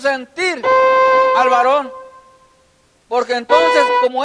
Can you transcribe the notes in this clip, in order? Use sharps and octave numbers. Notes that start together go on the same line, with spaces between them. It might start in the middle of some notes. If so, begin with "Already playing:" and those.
C5
B4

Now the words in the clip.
sentir al varón. Porque entonces, como